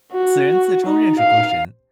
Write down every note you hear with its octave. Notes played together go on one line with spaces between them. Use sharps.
F#4
D#4
F5